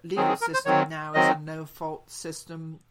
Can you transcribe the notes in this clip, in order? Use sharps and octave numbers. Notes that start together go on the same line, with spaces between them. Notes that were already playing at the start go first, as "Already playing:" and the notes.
D#3 F#3 C4 G#4
G#4
A#4
C5
D#3 F#3 C4 C#5
D#3 F#3 C4 D#5